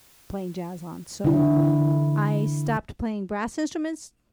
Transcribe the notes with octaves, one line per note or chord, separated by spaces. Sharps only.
D3 E4